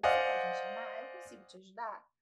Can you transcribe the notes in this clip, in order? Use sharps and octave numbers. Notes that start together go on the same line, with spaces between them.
C5 D5 D#5 F5 F#5 G#5